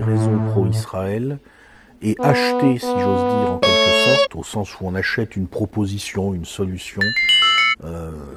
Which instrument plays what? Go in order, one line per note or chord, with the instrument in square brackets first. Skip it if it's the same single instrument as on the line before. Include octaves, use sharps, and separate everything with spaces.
[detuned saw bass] A2
[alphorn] B3
B3
[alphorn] A3 [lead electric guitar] C#5
[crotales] A6
C7
F#7
E6
C#7